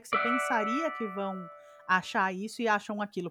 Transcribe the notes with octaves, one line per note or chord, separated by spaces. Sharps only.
D5 E5 F#5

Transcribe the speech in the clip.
que você pensaria que vão achar isso e acham aquilo.